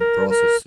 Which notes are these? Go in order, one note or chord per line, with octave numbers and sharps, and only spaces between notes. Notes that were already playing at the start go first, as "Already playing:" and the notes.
Already playing: A#4
A#4